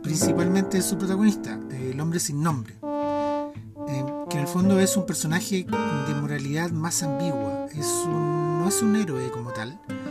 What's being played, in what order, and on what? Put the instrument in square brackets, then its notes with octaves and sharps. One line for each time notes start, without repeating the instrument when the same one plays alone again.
[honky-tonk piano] C2 G3 C#4
[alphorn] D4
D4
F3
C#5
[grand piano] G#3 [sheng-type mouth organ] D4 D#6 G6 [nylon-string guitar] A#4
[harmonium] C#4
F4
G4
A4
C5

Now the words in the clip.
principalmente su protagonista, el hombre sin nombre, eh, que en el fondo es un personaje de moralidad más ambigua. Es un, no es un héroe como tal,